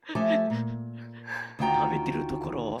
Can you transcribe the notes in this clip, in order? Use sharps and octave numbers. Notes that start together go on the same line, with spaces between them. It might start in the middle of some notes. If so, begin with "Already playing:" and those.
F3 A3 G4 A4 E5 G#5
A#2
D2 D#3 F4 F#4 G5 A#5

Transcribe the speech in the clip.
食べてるところ。